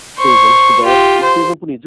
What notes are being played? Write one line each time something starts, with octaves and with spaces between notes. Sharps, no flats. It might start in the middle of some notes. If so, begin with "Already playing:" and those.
C5 C#6
F4 G4
C5